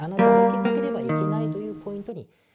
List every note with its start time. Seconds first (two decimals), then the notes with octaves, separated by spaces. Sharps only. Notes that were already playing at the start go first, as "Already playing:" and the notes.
0.19 G3 A#3
0.65 A#3
1.09 D#3